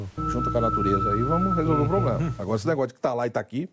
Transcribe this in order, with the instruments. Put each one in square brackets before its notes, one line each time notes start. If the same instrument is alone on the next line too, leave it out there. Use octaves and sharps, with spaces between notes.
[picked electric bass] A#1 D#3 [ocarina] E6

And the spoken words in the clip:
Junta com a natureza aí, vamos resolver o problema. Agora, esse negócio de que tá lá e tá aqui,